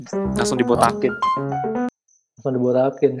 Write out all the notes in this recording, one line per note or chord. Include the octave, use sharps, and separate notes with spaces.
G3
C2
G#3
B3
F#1
G#3
F6
C6
C#3
F#5
A3
B3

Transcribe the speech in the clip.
langsung dibotakin. Langsung dibotakin.